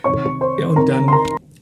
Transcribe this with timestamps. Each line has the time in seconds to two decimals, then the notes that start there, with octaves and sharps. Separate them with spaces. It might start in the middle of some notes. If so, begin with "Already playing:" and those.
0.04 C2 C3 D#3 C#5 C#6
0.41 C5 C6
0.76 C2 C3 D#3 A#4 A#5
1.08 C6
1.13 A#4 A#5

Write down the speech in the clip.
Ja, und dann